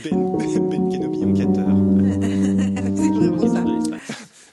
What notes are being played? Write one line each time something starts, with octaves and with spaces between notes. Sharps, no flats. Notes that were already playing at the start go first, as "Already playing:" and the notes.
F#3
D#3
F#3
F#3
D#3
G2
F#3
G2
G2
G2
G2
G2
G2
D#4
F3
A#3
D#4